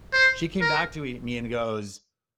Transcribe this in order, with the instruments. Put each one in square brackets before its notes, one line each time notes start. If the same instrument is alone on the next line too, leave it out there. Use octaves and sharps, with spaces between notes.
[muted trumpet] C5
A#4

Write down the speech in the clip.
she came back to me and goes,